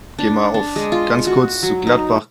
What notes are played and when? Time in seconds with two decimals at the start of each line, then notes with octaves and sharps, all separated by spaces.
0.19 D4
0.54 D4
0.76 G#3
0.92 F4
1.27 F#4
1.63 F#3
1.87 D#4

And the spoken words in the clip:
gehen wir auf ganz kurz zu Gladbach.